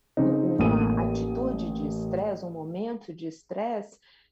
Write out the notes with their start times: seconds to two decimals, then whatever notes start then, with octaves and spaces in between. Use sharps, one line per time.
0.17 C#3 C4 C#4 D#4
0.59 A1 A#3 A4 D#6 D#7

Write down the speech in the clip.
uma atitude de estresse, um momento de estresse